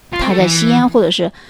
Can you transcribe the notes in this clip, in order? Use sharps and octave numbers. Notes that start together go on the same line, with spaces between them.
F4
C4
A3
E3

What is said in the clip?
他在吸烟或者是